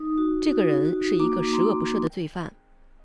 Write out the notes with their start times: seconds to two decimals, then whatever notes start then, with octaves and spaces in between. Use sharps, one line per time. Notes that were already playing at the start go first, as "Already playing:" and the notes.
Already playing: D#4 D#6
0.18 F#4
0.52 F#4
0.85 F#4
1.20 A#3 D6
1.53 A#3 C6
1.87 A#3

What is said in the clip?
：“这个人是一个十恶不赦的罪犯。”